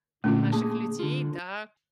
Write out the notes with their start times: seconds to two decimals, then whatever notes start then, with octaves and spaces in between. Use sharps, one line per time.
0.24 A#2 D3 A3 C#4 F4
0.52 A#3 G#4 A5
0.99 D3 F4